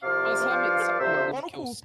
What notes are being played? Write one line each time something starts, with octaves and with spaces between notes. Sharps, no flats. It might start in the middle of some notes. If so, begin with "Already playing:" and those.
C2 C3 F3 D5 F5
G2 F3
F5
D2 C3 F3 C5 E5